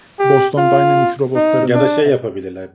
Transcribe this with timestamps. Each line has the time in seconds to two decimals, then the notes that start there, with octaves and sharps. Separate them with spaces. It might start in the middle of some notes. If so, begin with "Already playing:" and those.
0.19 G4
0.58 F4
1.36 D#4
1.74 D4